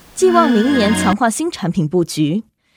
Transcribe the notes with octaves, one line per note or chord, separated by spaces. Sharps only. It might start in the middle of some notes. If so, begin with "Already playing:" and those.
A#3 F#6 G#6 A6
F#2 D#4 A#5 C6 G#6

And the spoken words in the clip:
寄望明年强化新产品布局。